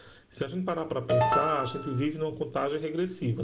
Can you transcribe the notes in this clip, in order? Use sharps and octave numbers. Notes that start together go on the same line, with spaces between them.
D#5
A5
E6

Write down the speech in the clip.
Se a gente parar para pensar, a gente vive numa contagem regressiva.